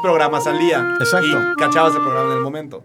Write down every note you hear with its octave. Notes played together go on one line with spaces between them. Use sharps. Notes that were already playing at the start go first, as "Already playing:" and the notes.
Already playing: A#5
A#4
A#5
F4
F4 F6
A#4
F4
D4 D6
D4
A#4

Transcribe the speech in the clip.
programas al día. Exacto. Y cachabas el programa en el momento.